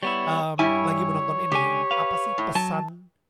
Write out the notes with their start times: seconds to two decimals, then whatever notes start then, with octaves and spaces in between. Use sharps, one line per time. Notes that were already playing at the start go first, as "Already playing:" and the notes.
0.03 G3 B3 E4 C#5
0.59 G2 G3 E4 C#5 G#5
1.52 C#2 D3 G4 G#5
1.91 B4 F5
2.38 A2
2.55 F#3 A5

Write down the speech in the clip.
em, lagi menonton ini, apa sih pesan